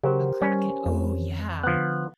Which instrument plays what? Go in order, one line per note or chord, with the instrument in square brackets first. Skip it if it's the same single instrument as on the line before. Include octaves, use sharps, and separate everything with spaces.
[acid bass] C#3 [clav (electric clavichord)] F#3 [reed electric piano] G4 A#4 C5
[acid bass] G3 [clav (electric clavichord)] C#4
[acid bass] F2
[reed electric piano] D3 F#6 [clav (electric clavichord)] F3 B3